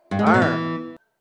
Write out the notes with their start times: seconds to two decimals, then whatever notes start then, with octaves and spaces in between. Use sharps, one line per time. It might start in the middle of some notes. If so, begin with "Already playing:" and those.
0.11 G2
0.19 G#3
0.27 A3
0.34 B2
0.42 E3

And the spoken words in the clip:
ar,